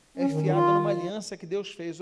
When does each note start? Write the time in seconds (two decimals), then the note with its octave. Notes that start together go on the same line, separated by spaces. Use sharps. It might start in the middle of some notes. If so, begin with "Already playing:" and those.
0.18 C#4
0.29 D#3
0.41 D#3
0.52 F4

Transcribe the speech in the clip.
é fiada numa aliança que Deus fez.